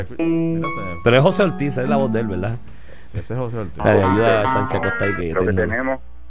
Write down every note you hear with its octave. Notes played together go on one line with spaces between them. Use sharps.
E3
C#6
F#3 G#4 C#6
A3 A4
G#2
C3
B3
G#3
C3
E2
A#3
E4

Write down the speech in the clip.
Escucha, escucha. Mira, se- Pero es José Ortiz, es la voz de él, ¿verdad? ese es José Ortiz. Dale, ayuda a sí. Sánchez Acosta ahí que Creo que tenemos,